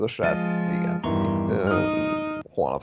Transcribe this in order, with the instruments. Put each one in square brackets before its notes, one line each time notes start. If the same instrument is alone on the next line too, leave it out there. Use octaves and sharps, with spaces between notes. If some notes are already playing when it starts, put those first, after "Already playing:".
[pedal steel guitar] F3 F4 D#5 [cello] G#3 [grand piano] A6 D#7
[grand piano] E2 D#3 E3 [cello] G2 [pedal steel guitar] A#5 C6 C#6
[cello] D#4 [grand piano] D#6 F6